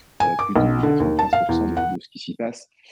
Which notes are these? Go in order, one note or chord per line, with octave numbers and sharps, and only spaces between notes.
G#5
D6
B1
D3
D#2
A5
F5
E2
F#5